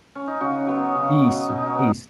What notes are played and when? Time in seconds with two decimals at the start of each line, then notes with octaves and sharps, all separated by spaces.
0.15 C#4
0.27 D#4
0.41 C#3 C#4 F#4
0.67 F#3 B3
0.95 C#3
1.21 F#3 B3
1.49 B2 D#4
1.62 C#4 D#4
1.75 B3